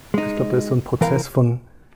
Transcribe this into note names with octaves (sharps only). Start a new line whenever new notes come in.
G#3 D#4
E3 A#4 F5 G5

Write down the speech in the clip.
Ich glaube, da ist so ein Prozess von,